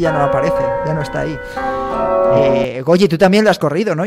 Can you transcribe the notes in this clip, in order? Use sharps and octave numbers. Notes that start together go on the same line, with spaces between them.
C4 A#4 B4 C#5
C4
B4
C4 G4 C#6
F#3 A3 D#5 E5
A#3